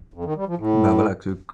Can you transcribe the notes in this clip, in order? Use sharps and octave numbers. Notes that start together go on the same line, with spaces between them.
F2
D#3
G3
F3
A2